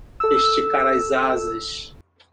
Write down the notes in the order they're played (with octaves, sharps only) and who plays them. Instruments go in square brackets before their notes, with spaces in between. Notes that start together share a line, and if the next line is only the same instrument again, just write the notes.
[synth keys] A4 E6